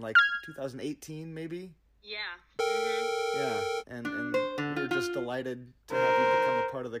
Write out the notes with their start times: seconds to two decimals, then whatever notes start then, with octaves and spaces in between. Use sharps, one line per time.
0.15 F6 G#6
2.59 A4 A#4 G5
4.05 D4
4.34 C5
4.58 D3
4.76 F4
4.91 F4
5.92 A#4 C5